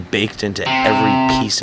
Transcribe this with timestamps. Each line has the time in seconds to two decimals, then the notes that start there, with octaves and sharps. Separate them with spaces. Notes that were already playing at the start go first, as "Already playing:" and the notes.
0.67 C3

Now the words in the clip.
baked into every piece